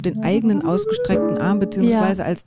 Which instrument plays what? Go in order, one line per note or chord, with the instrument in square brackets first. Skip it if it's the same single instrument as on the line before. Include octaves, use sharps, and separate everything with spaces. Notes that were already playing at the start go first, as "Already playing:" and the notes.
Already playing: [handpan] C#3 E3 G#3
[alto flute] A3
C#4
B3
D4
E4
G#4
A4
B4
[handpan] A3 D4 G#4 D5 [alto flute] B4
[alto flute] E4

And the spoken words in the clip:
den eigenen ausgestreckten Arm, beziehungsweise ja. als